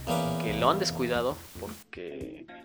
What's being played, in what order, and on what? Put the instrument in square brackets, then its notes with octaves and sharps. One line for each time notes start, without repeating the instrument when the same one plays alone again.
[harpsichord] E2 A#3 C#4 B4 D6